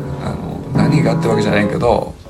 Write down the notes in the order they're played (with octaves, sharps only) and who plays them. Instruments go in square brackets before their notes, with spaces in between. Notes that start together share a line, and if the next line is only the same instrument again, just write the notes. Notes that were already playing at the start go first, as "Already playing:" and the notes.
Already playing: [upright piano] E1 D#2 C#3
E2 C#3 E3 G#3
G#4
C5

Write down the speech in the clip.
あの何があってわけじゃないけど